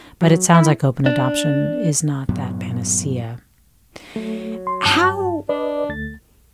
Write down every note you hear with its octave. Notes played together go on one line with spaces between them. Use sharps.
F#3
E4
D4
G2 A#2 F#3 B3
F#3 A3
C6
G2 A5
D4 B4 D5 D#5
D2 A3 A6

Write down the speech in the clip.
But it sounds like open adoption is not that panacea. How